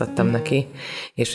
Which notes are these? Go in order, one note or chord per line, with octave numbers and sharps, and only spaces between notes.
C#4
F#3
D#3